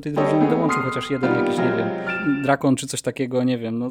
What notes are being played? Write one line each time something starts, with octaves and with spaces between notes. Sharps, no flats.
G3 C4 G4 A4 C#5 D#5
A3 B3 G#4
C6 D#6 F6 C7
C3 D#3 G3 A#3 B3 F4
C3 F#3 G#3 C4 F4
F6 A6 D7 E7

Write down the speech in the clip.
tej drużyny dołączył chociaż jeden jakiś, nie wiem, drakon czy coś takiego, nie wiem, no